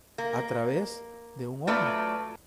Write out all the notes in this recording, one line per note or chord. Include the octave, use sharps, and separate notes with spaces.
A#3
F#3 A3 F4 B4 D5 E5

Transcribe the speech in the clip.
a través de un hombre.